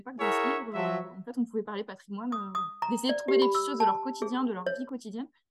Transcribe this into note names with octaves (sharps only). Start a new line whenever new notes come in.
E4 G#4 A#4 C#5 E5 F#5
F3 F#3 E5
D#6
D#6
A#5
D5
G4
B5
E6
A5
G#4
C#5